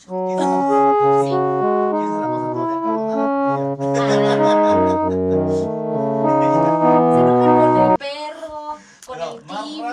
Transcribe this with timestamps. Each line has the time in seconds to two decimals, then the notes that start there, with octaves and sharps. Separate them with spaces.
0.09 F#3
0.40 C#4
0.70 G#4
1.01 C#3
1.31 F#4
1.61 G#3
1.92 D#4
2.23 B2
2.55 E4
2.85 A3
3.15 C#4
3.47 C#3
3.77 C#3
4.07 G#3
4.39 D#4
4.69 F#2
4.99 F#2
5.31 D#3
5.60 A3
5.92 C#3
6.23 D#4
6.53 E3
6.83 B3
7.14 B2
7.46 D#4
7.75 F#3